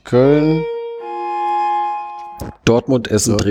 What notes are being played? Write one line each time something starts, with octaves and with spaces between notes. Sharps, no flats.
A#4
F4 G#5